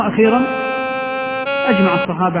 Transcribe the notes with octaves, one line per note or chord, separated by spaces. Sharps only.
C4
C#4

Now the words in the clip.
أخيرا أجمع الصحابة